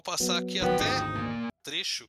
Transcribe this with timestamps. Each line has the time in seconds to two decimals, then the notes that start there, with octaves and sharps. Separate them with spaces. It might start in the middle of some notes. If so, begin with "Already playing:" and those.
0.20 F#3 B3
0.62 A#1 D#3 F#3 B3 F4 G5
0.79 G#1 D2 G#2 D#4
1.15 A#2 A#3